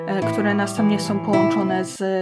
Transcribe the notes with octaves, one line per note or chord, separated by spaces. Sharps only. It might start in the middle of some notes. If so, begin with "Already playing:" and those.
Already playing: E3
A2 E4
G3
E3
A2
C3 E4
C4